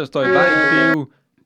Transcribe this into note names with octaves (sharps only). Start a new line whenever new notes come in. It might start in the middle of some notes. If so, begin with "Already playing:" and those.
F#3 C#4
F3
D#3
C#3
C3